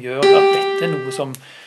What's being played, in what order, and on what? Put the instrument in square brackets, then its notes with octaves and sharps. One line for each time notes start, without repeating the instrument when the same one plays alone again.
[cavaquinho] G4